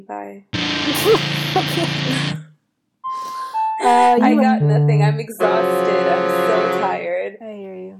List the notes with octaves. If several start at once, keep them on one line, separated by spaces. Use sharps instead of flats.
D3 F3
C6
A5
A3
D3
C#3 F3 F#3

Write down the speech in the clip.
Bye. okay. Uh, I got nothing. I'm exhausted. I'm so tired. I hear you.